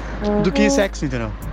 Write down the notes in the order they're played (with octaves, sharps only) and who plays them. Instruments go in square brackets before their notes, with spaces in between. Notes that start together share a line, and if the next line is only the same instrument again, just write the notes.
[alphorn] G#3
C#4